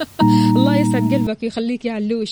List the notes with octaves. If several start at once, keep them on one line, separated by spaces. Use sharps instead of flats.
A#2 G3 A#3 D#4 A#5